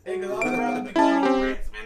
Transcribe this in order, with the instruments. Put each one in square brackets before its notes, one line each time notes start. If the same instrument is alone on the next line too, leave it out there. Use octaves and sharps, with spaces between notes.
[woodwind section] F#4
[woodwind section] G#2 B3 [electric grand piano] D7
[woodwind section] C#4 [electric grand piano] E4 A5
[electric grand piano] C4 G4